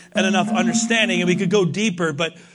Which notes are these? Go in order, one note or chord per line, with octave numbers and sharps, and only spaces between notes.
G#3
G#3
A3
A#3
A3
A#3
A3
G#3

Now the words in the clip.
and enough understanding, and we could go deeper, but,